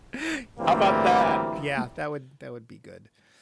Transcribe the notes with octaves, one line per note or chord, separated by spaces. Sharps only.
D2 A2 E3 G3 A#3 C4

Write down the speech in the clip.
How about that? yeah, that would that would be good.